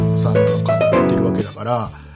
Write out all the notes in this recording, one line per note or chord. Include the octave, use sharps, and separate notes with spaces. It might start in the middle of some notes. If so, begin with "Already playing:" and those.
Already playing: A2 E3 A3
B4 C#5
E5
D#5
F#2 C#3 F#3 B3 E4 C5 D5